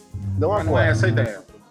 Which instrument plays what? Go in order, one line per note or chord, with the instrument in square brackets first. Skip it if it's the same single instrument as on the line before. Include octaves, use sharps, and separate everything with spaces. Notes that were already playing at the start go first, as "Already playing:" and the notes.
[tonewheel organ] G2
G2
[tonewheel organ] F#2 [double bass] A2
[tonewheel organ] B2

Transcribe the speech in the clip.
Não Mas agora. não é essa a ideia.